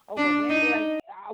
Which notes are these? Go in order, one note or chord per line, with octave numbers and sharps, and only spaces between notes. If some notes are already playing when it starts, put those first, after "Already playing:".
D4
D#4